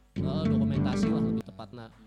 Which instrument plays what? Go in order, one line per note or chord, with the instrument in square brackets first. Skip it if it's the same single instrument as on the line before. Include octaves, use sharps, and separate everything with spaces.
[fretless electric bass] G1 F#2 D3
G1 G2 D3 A3
G1 G2 D3
G3
A1 A2 A3